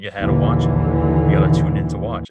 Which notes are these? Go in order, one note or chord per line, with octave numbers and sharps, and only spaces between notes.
A#1 D#2 A#2 D3 E3